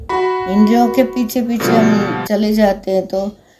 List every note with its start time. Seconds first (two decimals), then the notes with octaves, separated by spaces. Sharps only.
0.09 F#4 B5
1.60 B2 D3 F3 G3